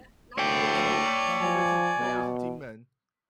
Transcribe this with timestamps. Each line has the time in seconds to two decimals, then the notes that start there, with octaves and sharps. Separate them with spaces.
0.38 D2 C#5 D5 G5
1.41 F3 G#5
1.99 B2